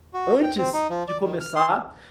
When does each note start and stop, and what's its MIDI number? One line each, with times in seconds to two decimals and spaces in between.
0.14 0.34 66
0.43 0.52 79
0.58 0.70 60
0.73 0.87 63
0.90 1.03 53
1.08 1.18 74
1.23 1.36 51
1.40 1.53 89
1.56 1.66 84